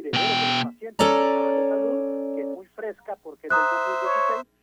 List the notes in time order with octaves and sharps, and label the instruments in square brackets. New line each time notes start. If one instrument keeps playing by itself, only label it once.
[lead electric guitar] B2 G5
[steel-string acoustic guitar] C#4 A4 C#5 D5 A#5
[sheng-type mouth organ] C5 E5 [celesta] A#5 D#6 F#6
[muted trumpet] C#5